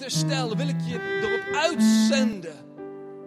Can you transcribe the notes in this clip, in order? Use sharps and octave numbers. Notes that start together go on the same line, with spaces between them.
D#3
E3
G4
A3